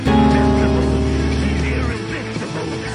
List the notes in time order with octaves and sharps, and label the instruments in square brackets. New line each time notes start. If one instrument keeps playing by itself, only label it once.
[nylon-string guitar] D2 C3 G3 G#3 C#5 G#5